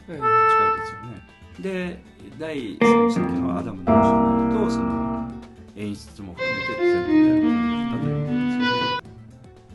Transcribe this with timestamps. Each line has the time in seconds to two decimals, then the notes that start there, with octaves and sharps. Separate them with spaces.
0.22 A4
2.81 A#3
3.16 F2
3.87 C2 A#3 E5
6.39 C5
6.78 F4
7.08 D#4
7.43 A#3
8.00 D3
8.28 B3
8.62 B4